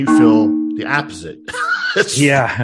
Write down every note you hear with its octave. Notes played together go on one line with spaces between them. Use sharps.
A#3 D#4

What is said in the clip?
you feel the opposite. yeah,